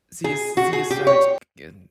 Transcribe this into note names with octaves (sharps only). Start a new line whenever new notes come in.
G#4
F#4
G#4
G4
C#5